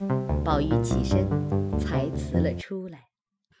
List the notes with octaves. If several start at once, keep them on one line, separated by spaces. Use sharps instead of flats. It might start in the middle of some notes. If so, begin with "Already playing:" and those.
Already playing: G3
C3
D2
C2
A#2
C2
G2
D3
G2
D2
C3
D2
F2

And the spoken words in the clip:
宝玉起身才辞了出来。